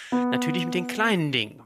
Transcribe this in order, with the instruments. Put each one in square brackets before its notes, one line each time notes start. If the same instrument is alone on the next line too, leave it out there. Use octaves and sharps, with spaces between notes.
[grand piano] B3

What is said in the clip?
Natürlich mit den kleinen Dingen.